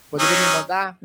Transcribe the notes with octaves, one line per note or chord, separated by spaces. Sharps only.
F#3 C#4 D#4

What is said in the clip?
Poderia me mandar?